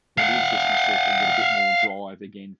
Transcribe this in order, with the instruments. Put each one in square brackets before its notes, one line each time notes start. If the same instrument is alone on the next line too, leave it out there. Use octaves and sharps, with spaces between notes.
[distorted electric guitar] F5 F#5